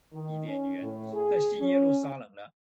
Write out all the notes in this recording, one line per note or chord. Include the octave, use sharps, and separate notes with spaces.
D#3
C#4
A2
G#4
C#4